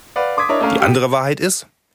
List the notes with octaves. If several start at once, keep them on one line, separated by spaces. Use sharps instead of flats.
B4 D5 F5 F#5
C6 D6 D#6 G#6 B6
D4 E4 A#4 C#5 D#5
A3 A#3 C#4 A#4 F5
G4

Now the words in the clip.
Die andere Wahrheit ist,